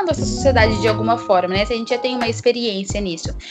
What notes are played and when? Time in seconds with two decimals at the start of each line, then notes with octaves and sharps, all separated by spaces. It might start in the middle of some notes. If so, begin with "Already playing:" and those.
0.16 G#2 G#3 B3 F#4
0.37 A1 F2 F#3 F#5
0.64 A2 E4 C5 A#5 D#6
1.15 D#6
1.90 B4 C5 G#5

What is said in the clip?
a nossa sociedade de alguma forma, né, se a gente já tem uma experiência nisso.